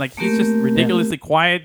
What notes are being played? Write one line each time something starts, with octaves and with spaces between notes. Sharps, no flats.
A3 A#3 C4 G4 A#4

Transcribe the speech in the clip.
Like he's just ridiculously quiet.